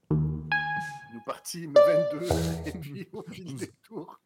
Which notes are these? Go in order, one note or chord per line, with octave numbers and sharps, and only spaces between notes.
D#2
G#5
D5
E2